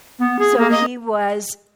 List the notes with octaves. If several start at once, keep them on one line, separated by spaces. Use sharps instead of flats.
B3
G#4
A#3
D#5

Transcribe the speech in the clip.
So he was,